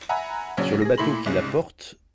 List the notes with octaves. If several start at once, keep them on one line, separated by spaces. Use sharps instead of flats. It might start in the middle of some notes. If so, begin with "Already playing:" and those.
E5 F#5 G#5 A#5 B5
A#1 C#3 F#3
G#4 A#6
A#2 A3 E4 B5 C6 F#7
C2 G#2 C#3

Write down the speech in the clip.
Sur le bateau qui la porte,